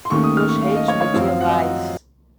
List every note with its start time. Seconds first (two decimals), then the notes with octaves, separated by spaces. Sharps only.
0.05 C6
0.10 D#2 D#3 A3 C#4 C#6
0.23 D#6
0.37 F6
0.49 C#6
0.62 F5
0.75 D#5
0.88 C#5
1.01 C#5
1.14 F#2 F3 C4 F5
1.28 F5
1.41 F#5
1.48 D#5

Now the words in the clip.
dos reis medievais,